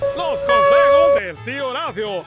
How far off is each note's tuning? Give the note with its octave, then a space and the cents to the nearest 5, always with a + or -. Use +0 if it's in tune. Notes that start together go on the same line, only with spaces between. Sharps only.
C#5 +15
C#5 +25